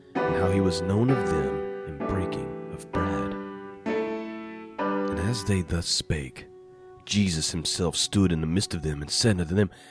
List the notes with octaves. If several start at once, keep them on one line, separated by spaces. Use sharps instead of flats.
E3 B3 G4 B4
G3 B3 G4
E3 A3 D4 G4
G3 D4 G4 B4
A3 E4 A4
G3 D4 B4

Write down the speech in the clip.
and how he was known of them in breaking of bread. And as they thus spake, Jesus himself stood in the midst of them and said unto them,